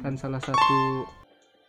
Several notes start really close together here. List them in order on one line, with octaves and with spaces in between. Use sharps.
C#6 A5 C6